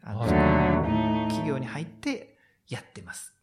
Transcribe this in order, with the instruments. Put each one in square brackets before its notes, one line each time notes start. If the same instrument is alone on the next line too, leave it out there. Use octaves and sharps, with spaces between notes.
[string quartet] D#2 D3 F#3 A3
A2 A3 D#4